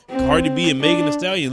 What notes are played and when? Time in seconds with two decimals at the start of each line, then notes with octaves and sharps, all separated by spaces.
0.10 C4
0.81 D4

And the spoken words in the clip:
Cardi B and Megan Thee Stallion.